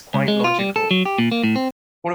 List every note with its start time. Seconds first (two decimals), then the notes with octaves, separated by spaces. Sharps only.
0.14 C#2
0.28 G#3
0.44 F4
0.59 G3
0.76 A4
0.91 F#3
1.05 G4
1.18 A#2
1.31 A#3
1.43 A2
1.56 C4